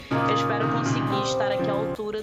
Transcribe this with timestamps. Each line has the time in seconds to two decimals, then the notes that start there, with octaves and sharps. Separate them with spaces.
0.11 A#2 C#3 A#3 D#4 A#4 D#5
0.61 C3 D#3
0.86 A#2 C#3
1.10 G3 C4 G4 C5
1.59 C#3 F3